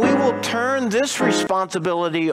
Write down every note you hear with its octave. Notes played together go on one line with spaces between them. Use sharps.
G#2 F#3 B3 D4
F3 G#3 D#4 G#4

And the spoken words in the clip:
we will turn this responsibility